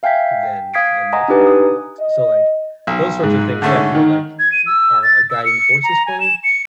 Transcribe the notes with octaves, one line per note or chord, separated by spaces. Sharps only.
E5 F5 G5 G#5 G6 B6
G5
F5 D#6 G#6 B6 C7 D7
D#5 F#5 G#5 A#5 C6 D#6
D4 D#4 G4 B4 G#5 A#5
D#6
D#5
B1
G#2
D3 A3 C#4
D#3
G#6
D#7
E6
A6
E6
C#7
A#5
G#5
E7
C#7